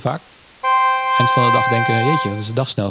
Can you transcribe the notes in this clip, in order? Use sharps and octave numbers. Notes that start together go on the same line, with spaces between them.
C5 G5 C6